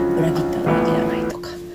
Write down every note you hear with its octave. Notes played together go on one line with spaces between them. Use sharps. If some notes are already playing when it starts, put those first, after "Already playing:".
Already playing: C#2 C#3 F#3 C#4 F#4
A1 A2 E3 B3 E4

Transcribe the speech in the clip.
裏切った裏切らないとか